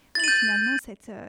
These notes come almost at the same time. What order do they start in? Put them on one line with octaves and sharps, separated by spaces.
A6 F#7 D#7 G6